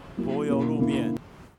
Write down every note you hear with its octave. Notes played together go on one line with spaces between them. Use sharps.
F#3 A#3 E4
B2 A#3 C#4 E4
D3 A#3 C#4 E4